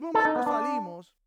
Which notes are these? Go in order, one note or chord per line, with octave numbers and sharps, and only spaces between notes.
A4
D#4
B3
D4